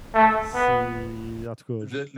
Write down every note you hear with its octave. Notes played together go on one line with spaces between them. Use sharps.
A3
B3